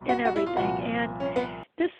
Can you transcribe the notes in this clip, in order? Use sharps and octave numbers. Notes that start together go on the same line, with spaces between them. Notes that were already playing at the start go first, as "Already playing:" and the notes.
Already playing: C2 B2 F#3
F#4
F#4
E4
F4
C2 A#2 F3 F#4
C#4
B3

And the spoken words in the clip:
in everything, and this